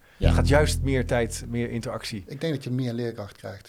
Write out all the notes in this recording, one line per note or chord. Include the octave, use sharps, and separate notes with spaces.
E1 E2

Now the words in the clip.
Ja. Het gaat juist meer tijd, meer interactie. Ik denk dat je meer leerkracht krijgt.